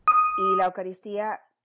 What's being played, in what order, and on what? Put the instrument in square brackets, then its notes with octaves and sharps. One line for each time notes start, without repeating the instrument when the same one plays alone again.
[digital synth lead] D#6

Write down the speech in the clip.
y la Eucaristía